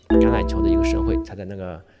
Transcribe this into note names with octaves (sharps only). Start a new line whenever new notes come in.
B1 A3 E4 G4 B4